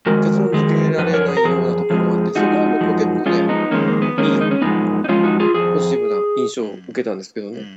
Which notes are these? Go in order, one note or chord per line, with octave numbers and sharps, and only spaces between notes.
F2 D#3 G#3 F#4 A#4
F2 D#3 G#3
F#2 F3 B4
A#4 C#5
G#4
A#4
F#2 F3 G#4
F2 F3 G#3
F2 F3 G#3 D#4 F#4
F#2 F3 G#3
F#2 F3 G#3 C#4 F4
B3 D#4
F2 D#3 G#3 A#3 C#4
A#3
B3
F2 D#3 G#3 A#3 C#4
D#4
C#4
F#2 F3 G#3 B3 D#4
D#4
F#2 F3 G#3 C#4 F4
D#4 F#4
F4 G#4
F2 F3 G#4